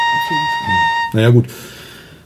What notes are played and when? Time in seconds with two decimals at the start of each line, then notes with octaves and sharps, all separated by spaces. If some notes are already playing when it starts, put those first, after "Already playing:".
Already playing: A#5
0.30 A#5
0.66 A#5